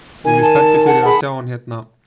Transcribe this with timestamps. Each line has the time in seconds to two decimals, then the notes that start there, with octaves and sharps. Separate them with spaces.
0.25 D#3 G#5
0.41 A5
0.86 F#5
1.05 G#4 B5